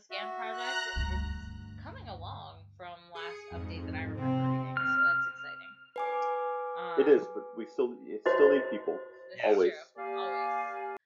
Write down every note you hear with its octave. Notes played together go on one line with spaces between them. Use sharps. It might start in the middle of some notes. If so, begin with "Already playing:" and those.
F#4 E5
A#5 F#6
D2 G2
G#4 D#6 C#7
F2 G#2
C3 C4
F6
B4 G#5 D6
F#4 C5 C#5 D#5
A#3 G4 A#4 D5 F5 G#5